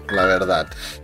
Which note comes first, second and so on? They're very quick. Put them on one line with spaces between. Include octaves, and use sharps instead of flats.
G#6 A6 E6 F6